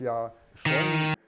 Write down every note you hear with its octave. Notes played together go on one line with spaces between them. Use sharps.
D#3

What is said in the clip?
ja schon